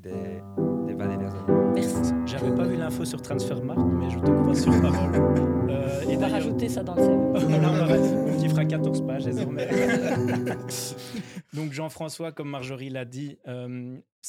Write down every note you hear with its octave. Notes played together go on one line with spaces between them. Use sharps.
G2
E3 G3 B3
G2
E3 G3 B3
E2
B2 G3 B3
E2
B2 G3 B3
F2
D3 G3 B3 D4
F2
D3 G3 B3 D4
B2
G3 C4 D#4
B2
G3 C4 D#4
D#3
G3 C4
D#3
G3 C4
B2
G3 B3
B2